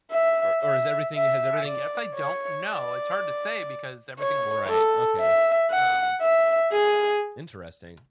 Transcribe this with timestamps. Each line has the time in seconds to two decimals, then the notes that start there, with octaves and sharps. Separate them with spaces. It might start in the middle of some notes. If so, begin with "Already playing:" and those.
0.11 E5
0.62 E5
1.14 E5
1.64 D5
2.15 C#5
2.66 D5
4.19 C#5
4.69 A4
5.20 E5
5.71 F#5
6.21 E5
6.72 G#4